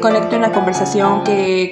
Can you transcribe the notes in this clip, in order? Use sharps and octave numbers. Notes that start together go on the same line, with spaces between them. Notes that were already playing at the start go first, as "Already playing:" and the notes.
Already playing: F3
D5 E5
F3
D5 E5
F3
F#5 G#5
C#3 F#5 G#5
G#5
F3 G5 A5
G5